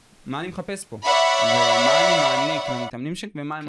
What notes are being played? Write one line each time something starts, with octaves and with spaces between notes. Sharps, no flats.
C#5 D5 E5 F#5 B5